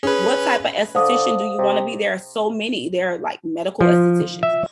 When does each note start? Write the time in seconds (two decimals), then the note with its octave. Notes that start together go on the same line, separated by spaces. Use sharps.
0.03 C#4 G#4 B4
0.95 D3 C5 F5 D#6
1.58 C3
3.81 F3
4.43 E5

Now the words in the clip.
what type of esthetician do you want to be? There are so many. There are like medical estheticians,